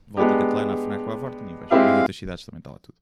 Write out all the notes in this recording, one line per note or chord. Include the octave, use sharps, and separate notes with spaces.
G#3 B3 D4 G4
G#3 C4 E4 G4 F5